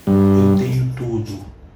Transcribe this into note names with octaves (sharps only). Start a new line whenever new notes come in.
G2